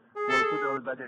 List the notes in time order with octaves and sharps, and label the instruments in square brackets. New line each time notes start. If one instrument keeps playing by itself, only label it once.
[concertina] G#4
[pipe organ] A4
[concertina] G#4